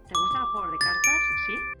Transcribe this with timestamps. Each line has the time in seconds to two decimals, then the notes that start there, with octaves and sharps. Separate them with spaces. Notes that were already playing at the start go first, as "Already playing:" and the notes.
0.15 D6
0.81 A6
1.04 D7